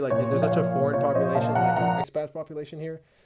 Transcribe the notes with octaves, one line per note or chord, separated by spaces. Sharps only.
A#2 C#5
F3
C#5 F5
F3
A#2
A#2 C#5
F3 C5 D#5
A#2 F5 A5
F3 F#5 A#5
F3 F#5 A#5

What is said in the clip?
Like there's such a foreign population, like uh, expat population here,